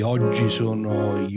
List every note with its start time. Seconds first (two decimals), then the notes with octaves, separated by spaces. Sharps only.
0.15 F3 G#3 C#4
0.87 C#4 F4 G#4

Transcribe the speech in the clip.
oggi sono gli